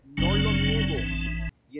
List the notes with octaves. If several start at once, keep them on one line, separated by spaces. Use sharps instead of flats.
G1 F#2 C#3 F#3 C4 D4
A1 G#2 E3